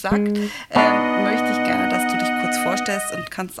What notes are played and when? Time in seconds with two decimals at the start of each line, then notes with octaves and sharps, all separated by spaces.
0.11 G#3
0.76 B2 B3 D4 D#4 D#5 F#5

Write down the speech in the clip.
sagt, ähm, möchte ich gerne, dass du dich kurz vorstellst und kannst